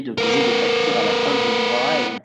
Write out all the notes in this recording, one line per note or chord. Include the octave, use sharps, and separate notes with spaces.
B3 A#4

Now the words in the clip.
de poser des factures à la fin du mois et de